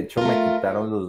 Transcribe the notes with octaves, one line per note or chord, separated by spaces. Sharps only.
A3 F4 A#4